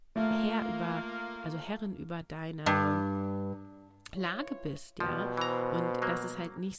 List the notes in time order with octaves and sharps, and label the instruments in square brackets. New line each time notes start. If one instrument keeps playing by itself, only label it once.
[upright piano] A3 [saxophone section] A#3 F4
[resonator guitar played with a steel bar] G2
[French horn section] E3 F4 C#5
[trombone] B2 [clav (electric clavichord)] F3 [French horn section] G3
[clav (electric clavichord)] E3 A#5 [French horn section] C5
[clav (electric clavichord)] F#3 A#3